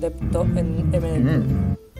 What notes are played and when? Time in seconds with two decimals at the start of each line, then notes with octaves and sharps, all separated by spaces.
0.21 F1 B1 G2
0.40 D1 A#1 A2 F3
0.78 F1 E2 D#3
0.94 D2
1.15 C3
1.49 C#2 F#2 C#3